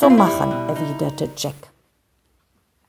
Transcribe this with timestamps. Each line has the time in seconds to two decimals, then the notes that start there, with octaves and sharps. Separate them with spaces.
0.02 C4 E4
0.10 F4
0.18 E4
0.27 G3
0.51 B2
0.75 D#4